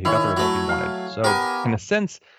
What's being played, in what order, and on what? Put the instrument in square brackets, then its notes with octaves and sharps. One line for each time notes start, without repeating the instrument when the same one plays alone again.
[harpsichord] D#3 [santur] E4 C#5 G#5
[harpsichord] F#3 A3
[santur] F5
[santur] B3 A#4 [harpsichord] G4 G#5